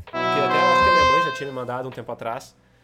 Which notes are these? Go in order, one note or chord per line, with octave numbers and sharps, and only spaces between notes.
B2 F#3 E4
C5